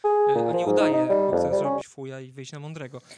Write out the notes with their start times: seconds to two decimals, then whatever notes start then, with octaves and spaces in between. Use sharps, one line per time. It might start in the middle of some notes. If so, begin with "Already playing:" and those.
0.05 G#4
0.35 A#2
0.53 F3
0.66 G#2
0.80 D#4
0.94 D#4
1.10 G3
1.32 F2
1.52 G3
1.65 C#4